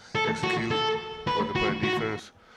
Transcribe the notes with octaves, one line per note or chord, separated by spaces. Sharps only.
A4
F#4
A4
B4
F#4
F#4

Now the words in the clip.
execute, wasn't playing defense,